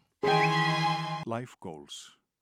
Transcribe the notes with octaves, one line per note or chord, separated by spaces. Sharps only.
D#3 E3 D#4 G#4 G5 G#5 C6